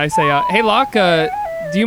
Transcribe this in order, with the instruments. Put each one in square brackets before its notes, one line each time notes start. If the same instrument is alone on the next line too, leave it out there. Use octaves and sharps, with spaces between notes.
[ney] A5
C#6
B5
A5
G#5
F#5
E5
F#5
G#5
E5
D5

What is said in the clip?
I say, uh, "Hey, Locke, uh, do you